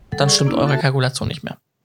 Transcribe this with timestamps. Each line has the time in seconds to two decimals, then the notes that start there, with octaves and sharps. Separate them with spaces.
0.12 G3 A4 F#5
0.26 G#4 D5 C#6
0.46 A#3 C#4 D4 E4
0.66 F#4 A4 E5 A5